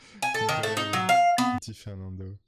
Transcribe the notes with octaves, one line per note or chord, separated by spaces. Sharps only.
G#5
A4
D#3
A3
D#4
F#3
F5
B3